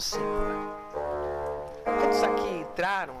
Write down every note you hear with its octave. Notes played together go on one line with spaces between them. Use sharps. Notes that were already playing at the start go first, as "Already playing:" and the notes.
D#3 G#3
D2
G#2 G#3 A#3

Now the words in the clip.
Senhor. Quantos aqui entraram,